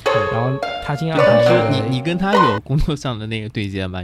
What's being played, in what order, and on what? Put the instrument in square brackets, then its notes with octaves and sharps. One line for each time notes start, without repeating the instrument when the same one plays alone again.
[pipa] G#4 A4 C5 C#5
F5
D4 B4 C#5 D5
F#3 A#3 C4
B4 A#5 C6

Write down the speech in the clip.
然后他经常还那个你你跟他有工作上的那个对接吗？